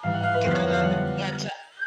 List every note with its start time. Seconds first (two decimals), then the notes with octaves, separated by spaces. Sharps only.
0.03 G#2 E3 G3 F5
0.14 F#5
0.23 F5
0.34 B4
0.43 F2 D3 G3 B3 C5
0.53 C#5
0.63 F#5
0.73 F5
0.83 D3 G3 F#5